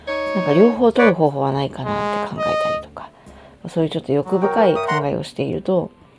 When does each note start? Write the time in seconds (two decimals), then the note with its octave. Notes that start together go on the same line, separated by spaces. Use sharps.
0.07 D#4 C#5
0.98 B4 C#5 D5
1.85 G#3
2.38 D#5
4.24 F#3
4.42 A#4 C#5 G5
4.57 A#4 C#5
4.76 E5 D#6
4.88 F#5 A#5 C6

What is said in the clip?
なんか両方取る方法はないかなって考えたりとか、そういうちょっと欲深い考えをしていると、